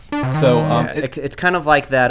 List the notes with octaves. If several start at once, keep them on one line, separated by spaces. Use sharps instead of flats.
D4
C3
D#3